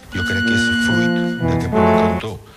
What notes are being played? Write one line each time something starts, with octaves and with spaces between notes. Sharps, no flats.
A#3 F#6
A#2
F3
B2 E3
F3 F#3 G#3 A3